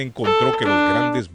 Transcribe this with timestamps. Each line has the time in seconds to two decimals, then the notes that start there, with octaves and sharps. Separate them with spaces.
0.24 A4
0.65 D4